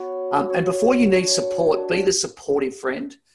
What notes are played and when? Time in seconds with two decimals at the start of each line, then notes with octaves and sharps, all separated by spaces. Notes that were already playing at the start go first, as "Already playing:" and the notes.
Already playing: B3 F#4 C#5
0.49 B3 F#4 C#5
1.10 D4 F#4 C#5
1.73 D4 F#4 C#5